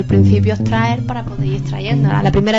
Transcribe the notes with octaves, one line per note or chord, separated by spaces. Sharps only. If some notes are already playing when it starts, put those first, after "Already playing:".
Already playing: B2
G2
A2
B2
C#3
C#3
D3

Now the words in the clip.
el principio extraer para poder ir extrayendo. La primera